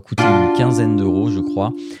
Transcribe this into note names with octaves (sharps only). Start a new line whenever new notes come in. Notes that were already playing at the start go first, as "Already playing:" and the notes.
D4 F4 F#4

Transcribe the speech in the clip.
coûter une quinzaine d'euros, je crois.